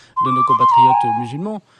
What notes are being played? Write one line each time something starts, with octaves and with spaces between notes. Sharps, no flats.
C6
D6
C6
C6
A#5
G5
G#5